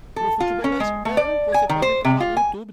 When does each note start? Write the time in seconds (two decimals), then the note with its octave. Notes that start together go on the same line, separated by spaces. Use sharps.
0.16 A4
0.40 F4
0.64 C#4
0.80 G#3
1.05 A3
1.17 D5
1.54 G#5
1.69 D#3
1.82 C5
2.05 C3
2.20 F4
2.37 G#5